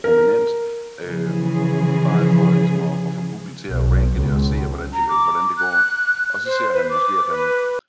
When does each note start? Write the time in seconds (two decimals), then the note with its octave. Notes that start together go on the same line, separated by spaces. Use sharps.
0.04 A#4
1.03 C#3 E3 F3 G#4
3.68 B1
4.15 C#2
4.93 A#5
5.09 D6
5.58 F#6
6.46 C5
6.74 B4
6.90 D6
7.30 B4